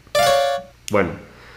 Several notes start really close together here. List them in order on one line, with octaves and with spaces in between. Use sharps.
D5 F5 F#5 C#5